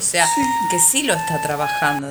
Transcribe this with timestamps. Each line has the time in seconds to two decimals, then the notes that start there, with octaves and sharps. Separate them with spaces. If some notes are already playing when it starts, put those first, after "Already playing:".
0.20 A#5
1.09 A#5
1.14 A5
1.60 G#5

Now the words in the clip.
sea, que sí lo está trabajando